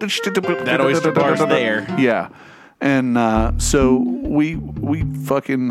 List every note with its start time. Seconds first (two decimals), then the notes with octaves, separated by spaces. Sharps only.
0.17 A#4
0.43 G4 C5 F5
0.67 F3
1.19 G3 A3 D4 E5
1.88 F#3 F4
3.36 D#1
3.81 G3 B3
4.25 D4
4.53 D2
4.76 G#2
5.01 D3 C4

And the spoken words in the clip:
did she do? That oyster bar's there. Yeah, and uh, so we we fucking